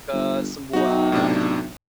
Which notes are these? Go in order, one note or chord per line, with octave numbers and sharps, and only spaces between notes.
G1
B1 D#4 F#4
A2 C3 D4